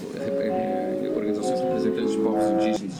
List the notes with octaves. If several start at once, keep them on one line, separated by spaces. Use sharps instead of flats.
F#3 C#4 G#4 C#5
C4 F#4 C#5 F#5
D#4 F#4 C#5
D#4 G#4 D#5
C4 F#4 C5 F#5
C4 F#4 A4
G#3 C#4 E4 A4
E4 C5 D#5 F#5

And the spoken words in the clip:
eh, organizações representantes de povos indígenas,